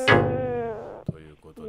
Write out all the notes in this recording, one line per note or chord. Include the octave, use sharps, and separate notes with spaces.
G1 A#2 G#3 B3 C#4 G#4